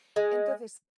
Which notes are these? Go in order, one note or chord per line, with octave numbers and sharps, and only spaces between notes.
G#3